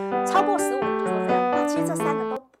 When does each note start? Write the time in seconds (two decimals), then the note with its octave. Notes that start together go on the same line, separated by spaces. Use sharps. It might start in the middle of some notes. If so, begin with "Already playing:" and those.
Already playing: G3
0.12 B3
0.35 D4
0.59 G4
0.82 A3
1.06 F#3
1.29 B3
1.52 D4
1.76 E3
2.00 A3